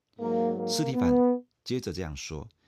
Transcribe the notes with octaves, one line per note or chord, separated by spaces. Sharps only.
G#2 F#3 A#3
A#3
B3